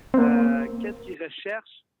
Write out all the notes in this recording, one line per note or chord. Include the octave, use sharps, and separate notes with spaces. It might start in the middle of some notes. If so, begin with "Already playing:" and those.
C4
A#3